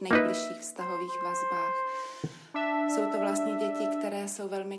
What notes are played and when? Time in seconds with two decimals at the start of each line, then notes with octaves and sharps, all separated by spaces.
0.11 A#3 D#4 B4 E5
0.79 C5
1.09 C5
2.54 D4 E5